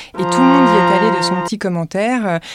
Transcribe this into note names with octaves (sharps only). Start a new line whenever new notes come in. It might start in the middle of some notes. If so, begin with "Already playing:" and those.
F3 A#5